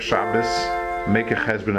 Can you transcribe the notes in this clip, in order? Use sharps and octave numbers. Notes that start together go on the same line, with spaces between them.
F4 A4 C5 F5
D4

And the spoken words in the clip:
Shabbos make a chesbon